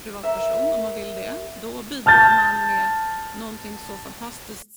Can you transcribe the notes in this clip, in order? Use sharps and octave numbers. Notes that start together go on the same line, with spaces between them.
A#4 E5
A5 F6 G6 A6